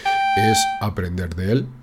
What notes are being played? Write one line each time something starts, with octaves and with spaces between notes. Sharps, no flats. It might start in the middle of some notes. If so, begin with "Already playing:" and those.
G5